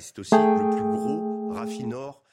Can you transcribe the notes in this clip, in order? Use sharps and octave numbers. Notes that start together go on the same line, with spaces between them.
A3 G#4 G5